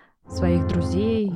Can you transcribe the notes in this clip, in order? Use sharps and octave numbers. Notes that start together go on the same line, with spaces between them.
F2 G#2 C4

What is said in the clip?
своих друзей.